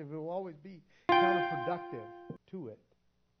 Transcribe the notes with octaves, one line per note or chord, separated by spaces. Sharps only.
F4 G5